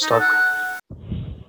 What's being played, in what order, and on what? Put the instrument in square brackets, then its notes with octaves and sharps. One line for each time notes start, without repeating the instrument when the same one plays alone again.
[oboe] D#4
A4
F#5